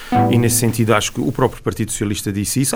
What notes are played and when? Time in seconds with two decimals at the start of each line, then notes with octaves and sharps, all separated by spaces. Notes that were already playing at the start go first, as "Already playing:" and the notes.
0.12 A2 G3 B3